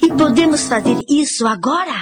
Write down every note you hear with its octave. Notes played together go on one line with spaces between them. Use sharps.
G1 F2 C#3
C#3 F#3 B3 E4